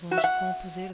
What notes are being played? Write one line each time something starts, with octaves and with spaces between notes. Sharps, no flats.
F#4
E5
F#5